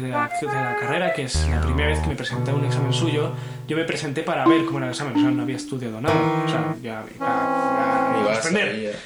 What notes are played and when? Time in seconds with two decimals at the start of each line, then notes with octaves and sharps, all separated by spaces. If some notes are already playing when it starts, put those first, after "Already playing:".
0.12 D4
0.28 F5
0.44 G#4
1.03 E5
1.35 D#2
2.30 B2 D3
4.46 E4
5.15 D4
6.08 D#3 E3
7.20 E3 C4 C#4